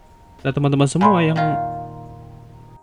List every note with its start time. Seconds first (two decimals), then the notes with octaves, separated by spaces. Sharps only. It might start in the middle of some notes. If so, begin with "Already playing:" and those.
1.01 A#2 G#5 B5 C6
1.36 D#3 F4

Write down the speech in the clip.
Dan teman-teman semua yang